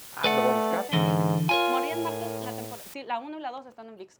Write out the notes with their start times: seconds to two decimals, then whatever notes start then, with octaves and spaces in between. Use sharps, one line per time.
0.24 A3 B4 D5 F#5
0.93 G#2 D3 E3
1.49 F4 A#4 C#5 G#5
1.92 A2